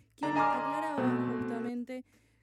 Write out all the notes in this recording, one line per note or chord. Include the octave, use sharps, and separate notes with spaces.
D3 D4 A#5
D#5 G#5 A#5 C6 D6 F6
B2 A3 C4